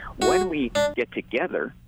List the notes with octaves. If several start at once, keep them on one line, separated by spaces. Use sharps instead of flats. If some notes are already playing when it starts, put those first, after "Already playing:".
F#4
D4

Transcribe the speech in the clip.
when we get together